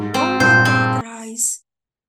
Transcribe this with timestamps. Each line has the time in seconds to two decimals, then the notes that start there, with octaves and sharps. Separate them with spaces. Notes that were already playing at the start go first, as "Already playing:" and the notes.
Already playing: G#2
0.14 C4
0.40 G2 A#2 C5
0.65 C4